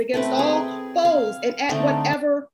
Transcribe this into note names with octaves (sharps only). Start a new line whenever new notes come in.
A3 C4 B4
C4 G#4
F5
D3 A3 C4 D#4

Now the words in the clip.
against all foes, and at whatever